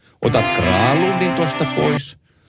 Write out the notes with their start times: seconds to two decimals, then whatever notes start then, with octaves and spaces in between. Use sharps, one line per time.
0.25 D3
0.33 C3 F4
0.63 B2 E4
0.73 C3
0.82 D3
0.92 C3 C4
1.08 C3
1.22 C3 C4
1.52 D4
1.82 B2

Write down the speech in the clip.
Otat Granlundin tosta pois.